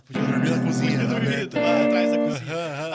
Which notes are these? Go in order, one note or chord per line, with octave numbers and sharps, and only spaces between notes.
C3 F3 G#3 B3
A#3 D4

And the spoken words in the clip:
Podia dormir na cozinha. Podia dormir aberta, lá é. atrás da cozinha.